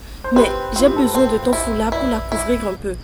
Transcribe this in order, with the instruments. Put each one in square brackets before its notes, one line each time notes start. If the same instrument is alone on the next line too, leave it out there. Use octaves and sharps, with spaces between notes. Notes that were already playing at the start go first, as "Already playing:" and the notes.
[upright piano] C5
[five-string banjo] C4 [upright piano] G4 B4
[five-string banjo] C4 [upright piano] F4
[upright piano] G4
A4
B4
[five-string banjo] C4 [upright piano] A4 C5
[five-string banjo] E4
[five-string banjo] E4 [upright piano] B4 D5
[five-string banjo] E4